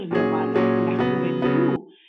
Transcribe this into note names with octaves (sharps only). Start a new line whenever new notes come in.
A#2 F#3 C#4 G#4
A#2 F#3 C#4 G#4
C#3 F#3 B3
C#3 F#3 B3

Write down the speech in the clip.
es lo malo, la juventud